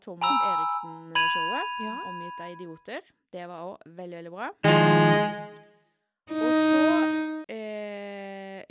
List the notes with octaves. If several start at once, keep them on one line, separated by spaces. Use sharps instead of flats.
G#5 A#5 B5 E6
B5 G#6 D#7 F7
D#3 F3 G#3
D#4